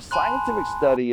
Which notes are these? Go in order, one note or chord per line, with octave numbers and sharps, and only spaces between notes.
G#5 A5 B5 C6 F#6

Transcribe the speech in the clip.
scientific study